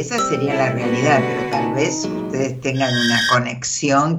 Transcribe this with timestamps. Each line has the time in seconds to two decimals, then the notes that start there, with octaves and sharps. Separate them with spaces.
0.18 G3 C4 E6
0.49 E4 A4
0.78 D3 B3 F#4 B4
1.53 C3 D#4 G#5 A5
2.04 E2 A#2 F#3 G#3
2.71 G6 G#6 A#6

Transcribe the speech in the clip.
esa sería la realidad, pero tal vez ustedes tengan una conexión